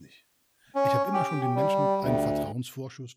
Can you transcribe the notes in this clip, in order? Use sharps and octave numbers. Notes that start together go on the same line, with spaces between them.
C#4
G4
G3
D2